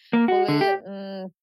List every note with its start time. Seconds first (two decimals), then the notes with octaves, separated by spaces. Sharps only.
0.13 A#3
0.28 F#4
0.48 D3
0.61 G4